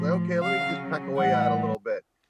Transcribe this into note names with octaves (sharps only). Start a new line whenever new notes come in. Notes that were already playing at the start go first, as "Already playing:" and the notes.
Already playing: A2 F3
C#3 F#3 F5
A2 E3 G3 F#5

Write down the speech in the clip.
Like, okay, let me just peck away at a little bit,